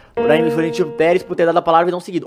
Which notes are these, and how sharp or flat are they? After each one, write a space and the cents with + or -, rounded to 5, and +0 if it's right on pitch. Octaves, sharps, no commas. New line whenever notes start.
A#3 +5